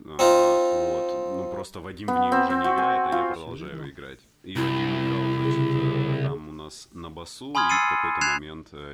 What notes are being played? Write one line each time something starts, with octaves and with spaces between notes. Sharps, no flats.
C4 D#4 F4
B3
C4
C4
F#4
G#5
F4
C2 E4
C#3
G#5 B5 C6 D#6 F6 G#6
E6 A6 C7 C#7 D#7
F#6 G#6 C7 E7 F7